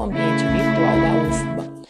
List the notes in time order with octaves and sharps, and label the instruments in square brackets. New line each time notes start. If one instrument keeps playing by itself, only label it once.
[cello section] C#3 A3 E4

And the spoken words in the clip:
ambiente virtual da UFBA,